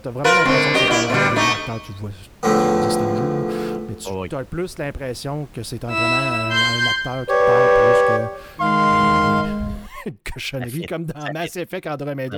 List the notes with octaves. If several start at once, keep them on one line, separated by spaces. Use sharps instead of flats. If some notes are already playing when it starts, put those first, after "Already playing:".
F4 A#4 B4
G#2 D3 C4
F#2 G4 D#5
A#2 E4
B2 D3 G3
A3 D#4
E2 A2 D3 F3 A3
E4 E6
C6 G6
G4 B4 C#5 D5
D#3 G#3 F5 C6